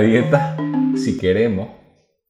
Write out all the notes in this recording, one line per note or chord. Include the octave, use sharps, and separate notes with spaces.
D#3
G#5
D4
C4
G4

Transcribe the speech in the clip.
dieta, si queremos,